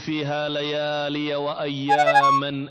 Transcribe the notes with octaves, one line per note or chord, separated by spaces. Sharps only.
G#5
F#5
E5
G#5
C#6